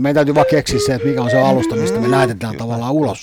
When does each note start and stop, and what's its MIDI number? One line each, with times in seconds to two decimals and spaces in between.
0.36 0.57 72
0.69 0.87 68
0.99 1.25 70
1.25 1.41 75
1.44 1.57 55
1.58 1.70 64
1.72 2.01 70
2.01 2.26 66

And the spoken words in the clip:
Meidän täytyy vaan keksiä se, että mikä on se alusta, mistä me lähetetään tavallaan ulos